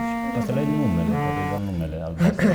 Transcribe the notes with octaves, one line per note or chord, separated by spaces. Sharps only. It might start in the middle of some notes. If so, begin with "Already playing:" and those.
Already playing: A#3
A3
D3